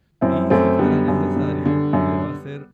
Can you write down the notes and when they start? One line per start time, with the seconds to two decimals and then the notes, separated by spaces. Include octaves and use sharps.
0.21 F#2 C4 E4
0.50 F#2 A3 C4
0.79 D3 G3 B3
1.08 F#2
1.36 D3
1.66 D3
1.93 F#2